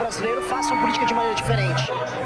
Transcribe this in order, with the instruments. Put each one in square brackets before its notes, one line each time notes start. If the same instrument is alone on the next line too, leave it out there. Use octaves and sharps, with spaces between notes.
[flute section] D#4 [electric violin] F#4 D5
[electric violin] D4 C#7 [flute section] A5 A#5 D#6
[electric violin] E5 G5
[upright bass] C3 B3 [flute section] G6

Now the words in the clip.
brasileiro façam política de maneira diferente.